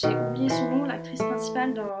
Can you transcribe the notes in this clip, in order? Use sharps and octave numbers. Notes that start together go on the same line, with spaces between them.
B2 D#3
E3 C5
A3